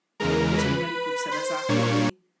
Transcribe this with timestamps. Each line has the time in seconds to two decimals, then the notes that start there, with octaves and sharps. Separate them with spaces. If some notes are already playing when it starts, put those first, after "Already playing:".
0.20 E2 C#3 E3 G#3 A#4 A#5
0.57 B4 B5
1.31 C5 C6
1.69 A#2 G3 A#3 D4 C#5 C#6